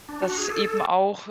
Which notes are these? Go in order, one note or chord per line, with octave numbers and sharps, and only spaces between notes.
D4
F#4
G#4
A4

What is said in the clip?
dass eben auch